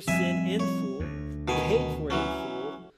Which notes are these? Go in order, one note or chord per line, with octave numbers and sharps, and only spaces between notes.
F3 G3 C4 E5 G#5
C#5
D2
B2 D#3 G#5
E3 F#3 C#4